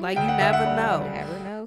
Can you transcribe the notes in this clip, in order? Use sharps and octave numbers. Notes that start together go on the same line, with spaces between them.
D2 G5
F#5
D3 E5
F#5
G3
G3